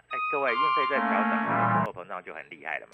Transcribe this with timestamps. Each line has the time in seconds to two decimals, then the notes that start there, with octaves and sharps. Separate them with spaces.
0.10 D#6
0.48 C6 D6 F6
0.94 A3 A#3 C#4
1.45 A#2 E3 G3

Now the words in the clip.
哎，各位，运费在调涨，这个通货膨胀就很厉害了嘛。